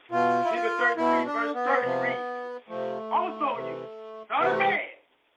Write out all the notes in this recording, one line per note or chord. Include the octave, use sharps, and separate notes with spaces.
B2 F4
E4
F4
B2 E4
D4
B3
C3 F3
C3 F3 A3
C3 E3
C3 E3 B3
A3
G#3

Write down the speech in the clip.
Ezekiel 33, verse 30 reads, Also you, son of man,